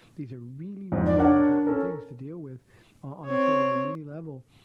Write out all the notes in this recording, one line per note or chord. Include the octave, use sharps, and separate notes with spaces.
F2 G#2
D5
D4 A#4 C#5 F#5
C#4 A4 A#4
C4 C#5